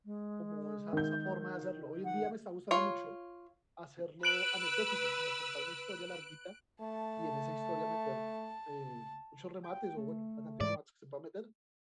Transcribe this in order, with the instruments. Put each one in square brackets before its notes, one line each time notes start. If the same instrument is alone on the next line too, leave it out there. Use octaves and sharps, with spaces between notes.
[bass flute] G#3
[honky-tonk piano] D#3 G6
[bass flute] F#5
[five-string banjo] F4 C#5
[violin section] B4 E6 [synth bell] F#6 D7 F#7
[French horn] A3 [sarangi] A5
[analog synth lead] G5
A3
[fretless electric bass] G#2 E3 G#3 [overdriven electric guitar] D5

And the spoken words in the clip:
como esa, esa forma de hacerlo. Hoy en día me está gustando mucho hacerlo anecdótico, como contar una historia larguita y en esa historia meter eh, muchos remates o bueno, la cantidad de remates que se pueda meter,